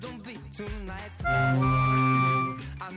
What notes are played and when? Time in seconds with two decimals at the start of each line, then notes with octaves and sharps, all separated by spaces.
1.25 C3 F5
1.62 D6